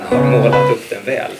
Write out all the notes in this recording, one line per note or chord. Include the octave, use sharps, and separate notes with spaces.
C#3 B3
B4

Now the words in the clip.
har målat upp den väl.